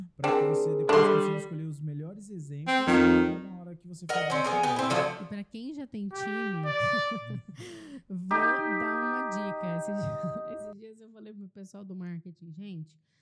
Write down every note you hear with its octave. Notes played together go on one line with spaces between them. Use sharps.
G3 C4 D4 G#4 A#4
G3 D4 A4 C6
C4
F2 D#3
A#4 D#5 F#5
C4 C#4
B3 G#4 A#4
B3 G4 G#4
C4 E4
D3 F3 F#3 A3
G4
D5
D#4 G4